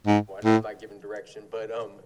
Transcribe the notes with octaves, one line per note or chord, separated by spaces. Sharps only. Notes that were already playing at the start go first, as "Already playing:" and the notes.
G#2
A2